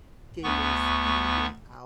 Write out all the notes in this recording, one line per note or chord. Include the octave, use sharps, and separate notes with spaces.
D2 B3 C#6